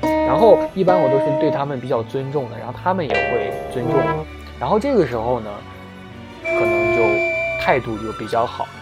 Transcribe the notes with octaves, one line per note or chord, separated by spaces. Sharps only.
D#4
D#4
C#2 G4
D#3 E4
F4 E5 D7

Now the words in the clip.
然后一般我都是对他们比较尊重的，然后他们也会尊重我。然后这个时候呢，可能就态度就比较好。